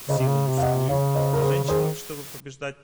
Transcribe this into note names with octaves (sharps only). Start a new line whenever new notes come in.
C#3 C5 D#5
C3
C#3
C3
F5
D#5 F#5
C#3 C#5 F5
C5 D#5
A#4
G#4 C5
C#3
D#3 G#4 C5